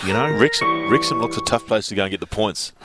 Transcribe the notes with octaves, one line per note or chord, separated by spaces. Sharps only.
A#4 A#6
E3 G3 C#6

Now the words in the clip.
you know? Oh, Wrexham, Wrexham looks a tough place to go and get the points.